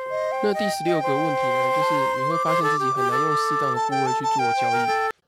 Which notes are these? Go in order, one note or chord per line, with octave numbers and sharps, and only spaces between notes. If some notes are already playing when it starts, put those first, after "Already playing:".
Already playing: C5
D#5
G5
D#5
D#5
C5
A5
A#5
C6
D6
C5
A4
G4
G4
A4
A5
G5
A5
A5
A#4 G5
C5
A#4
A4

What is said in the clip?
那第十六个问题呢，就是你会发现自己很难用适当的部位去做交易。